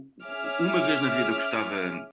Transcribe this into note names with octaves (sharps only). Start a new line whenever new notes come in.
C#4 G#4 E5 D6 F6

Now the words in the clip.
uma vez na vida gostava